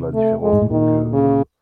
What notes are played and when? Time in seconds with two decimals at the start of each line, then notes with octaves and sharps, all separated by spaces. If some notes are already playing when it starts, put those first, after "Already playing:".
Already playing: C3
0.14 A3
0.43 G#3
0.53 G#2
0.62 A2
0.71 A#2 D#3
1.13 C#3